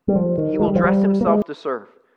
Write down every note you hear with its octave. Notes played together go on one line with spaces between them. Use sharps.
G3
F3
D#3
G#3
G3
F3
G3
A#3
G#3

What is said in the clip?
he will dress himself to serve,